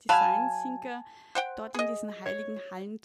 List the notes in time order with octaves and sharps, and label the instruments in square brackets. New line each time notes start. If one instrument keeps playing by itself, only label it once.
[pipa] F#3 F5 B5 [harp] G#5 A5
[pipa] C5 F#5 G5
G#4 D#5
[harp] C#5